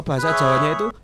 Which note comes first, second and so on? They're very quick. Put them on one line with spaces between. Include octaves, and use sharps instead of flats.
B4 G#4 E5 C#5